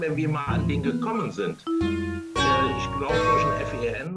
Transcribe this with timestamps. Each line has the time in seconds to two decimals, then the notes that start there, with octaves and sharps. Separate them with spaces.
0.15 C3
0.47 D#2 A2 E3 F3
0.83 E3 A#3 B3
1.15 D#6
1.67 E4
1.81 F2 G3 G#3 F4
2.36 A1 F#2 C3 C#4 F#4 A#4 C#6 G6
3.09 G#1 A#2 A3 D4 D#4 B4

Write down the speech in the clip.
mehr, wie wir an den gekommen sind. Äh, ich glaube, durch ein FEN